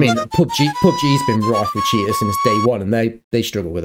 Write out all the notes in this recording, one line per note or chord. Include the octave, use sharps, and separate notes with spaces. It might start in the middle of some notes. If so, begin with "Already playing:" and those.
F5
D#5
A5
A#5
A5
G#5
B5
C6
C#6
D6
C#6
C#6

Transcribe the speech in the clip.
mean, PUBG PUBG's been rife with cheaters since day one, and they they struggle with